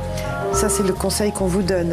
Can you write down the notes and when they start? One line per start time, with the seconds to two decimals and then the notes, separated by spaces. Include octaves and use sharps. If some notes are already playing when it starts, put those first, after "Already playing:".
0.24 C#4
0.41 G3
0.53 E6
0.72 D#6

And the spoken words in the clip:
Ça, c'est le conseil qu'on vous donne.